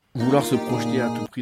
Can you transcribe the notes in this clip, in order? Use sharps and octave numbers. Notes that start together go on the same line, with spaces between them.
A#3 D#4
A#3 F4
D#4 G4
A#2 G#4
A#3
D#4